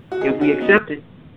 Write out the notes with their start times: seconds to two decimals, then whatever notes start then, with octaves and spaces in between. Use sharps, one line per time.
0.12 F#4
0.21 D#4 G#4
0.41 C#4 F#4
0.60 B3 D#4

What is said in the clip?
if we accept it.